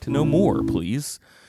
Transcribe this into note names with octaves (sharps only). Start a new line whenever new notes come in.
C#2 B2 A3 C#4 E4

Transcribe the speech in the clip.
to know more, please.